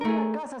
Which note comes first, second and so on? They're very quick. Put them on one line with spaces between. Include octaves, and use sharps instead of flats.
A#4 A3 G#4